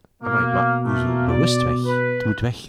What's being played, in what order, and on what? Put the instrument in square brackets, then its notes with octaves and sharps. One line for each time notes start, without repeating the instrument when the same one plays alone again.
[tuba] B2 [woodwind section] A#3
[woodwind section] A3 A#3
D5
B4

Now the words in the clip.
Okay. Maar hoezo? Bewust weg? Het moet weg?